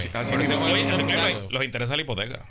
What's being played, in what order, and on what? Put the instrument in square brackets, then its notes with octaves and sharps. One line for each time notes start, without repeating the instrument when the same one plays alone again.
[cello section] G#2 C#3 F3 F#3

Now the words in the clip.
Así, mismo. Oye, los intereses de la hipoteca.